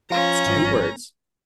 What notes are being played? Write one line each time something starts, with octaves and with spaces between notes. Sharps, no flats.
F3 C#4 F4 A#5
G#1 G2 F3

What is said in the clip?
it's two words.